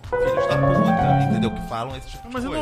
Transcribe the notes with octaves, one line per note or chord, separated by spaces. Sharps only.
B4
C5
C#5
C#3 D5
C#5
F3 A3 C#5
G5
C#3 F#5
G5
F3 A3